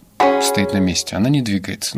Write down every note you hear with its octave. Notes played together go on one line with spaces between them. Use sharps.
C#4 F#4 G#4 B5